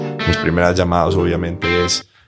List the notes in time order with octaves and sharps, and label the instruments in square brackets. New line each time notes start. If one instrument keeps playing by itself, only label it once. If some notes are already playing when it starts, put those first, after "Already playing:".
Already playing: [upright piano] D3 G3 A#3 F#4 A4
[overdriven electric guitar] A3
[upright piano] C3 D#3 G3
[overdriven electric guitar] C4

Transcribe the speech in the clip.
mis primeras llamadas obviamente es